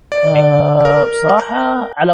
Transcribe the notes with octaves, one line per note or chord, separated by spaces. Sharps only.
D5
A#4